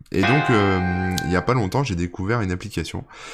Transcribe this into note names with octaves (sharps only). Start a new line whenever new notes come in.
D4 D#4 F4 F#4 G#4 C5 G5 G#5